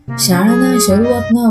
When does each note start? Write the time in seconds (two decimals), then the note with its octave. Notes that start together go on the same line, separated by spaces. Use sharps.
0.08 C3 A#3
0.30 F#3 C#4
0.46 G#4
0.89 F#2 G3
1.02 D#5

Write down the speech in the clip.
શાળાના શરૂઆતના